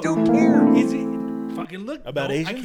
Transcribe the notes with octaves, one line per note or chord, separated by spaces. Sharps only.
E3
A3
E4
A#3
A3 C4
D4
C4
E4